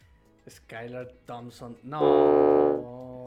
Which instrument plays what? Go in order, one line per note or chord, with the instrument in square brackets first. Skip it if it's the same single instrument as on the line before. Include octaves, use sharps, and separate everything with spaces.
[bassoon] D2